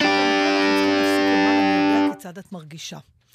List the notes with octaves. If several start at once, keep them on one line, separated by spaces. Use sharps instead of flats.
D4 G4